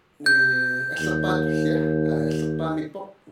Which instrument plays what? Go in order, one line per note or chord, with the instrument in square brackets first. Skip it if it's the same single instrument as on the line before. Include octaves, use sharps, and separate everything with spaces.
[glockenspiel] G6
[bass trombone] D#2